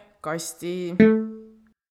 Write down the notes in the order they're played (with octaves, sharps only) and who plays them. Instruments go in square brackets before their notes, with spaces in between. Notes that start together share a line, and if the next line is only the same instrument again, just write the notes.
[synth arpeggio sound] A3